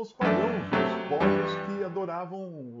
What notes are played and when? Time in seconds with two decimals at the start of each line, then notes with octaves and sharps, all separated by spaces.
0.21 F#2 E3 A3 D4
0.72 C3 F#3 A3 C4
1.20 G2 E3 G3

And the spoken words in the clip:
os pagãos, os povos que adoravam